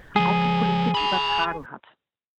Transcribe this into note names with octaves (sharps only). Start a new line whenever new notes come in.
F3 G#3 G#4
G#5 B5